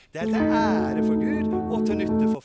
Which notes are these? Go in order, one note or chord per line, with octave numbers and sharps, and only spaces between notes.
A3
D#4
A3
F#4
A3
D#4
A3
F#4
A3
D#4
A3